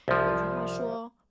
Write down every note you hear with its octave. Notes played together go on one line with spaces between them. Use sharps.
C2 F3